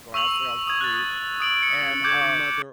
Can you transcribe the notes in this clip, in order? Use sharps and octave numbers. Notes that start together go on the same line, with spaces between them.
C#6 E6 F7 F#7
D#6 G#6
F#6 A6
D#6 D7 F#7
C#7
D6 G6 G#6